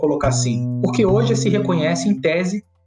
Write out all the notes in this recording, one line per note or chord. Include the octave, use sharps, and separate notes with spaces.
B2
C3